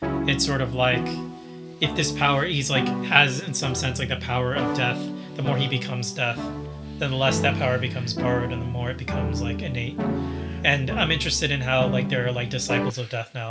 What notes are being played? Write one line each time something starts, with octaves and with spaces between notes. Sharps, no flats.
C#2 C#3 F#3 C#4 E4
E3 B3 F#4
D2 D3 A3
B2 G3 B3 F#4
E2 B2 G3
D3 F#3 B3 D4
B2 G3 B3
D2 D3 A3
G2 E3 A3
E2 C#3 F#3 B3 E4
E2 D3 G3 D4
E2 C#3 F#3 A3
C#2 B2 A3
D2 C#3 G3
D3 G3 D4 G4 B4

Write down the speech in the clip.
it's sort of like if this power, he's like, has in some sense, like the power of death, the more he becomes death, then the less that power becomes borrowed, and the more it becomes like innate. And I'm interested in how, like, there are like disciples of death now.